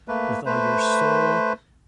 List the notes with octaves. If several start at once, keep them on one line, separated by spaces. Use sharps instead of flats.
A3 A#3 B4
A3 B4 C5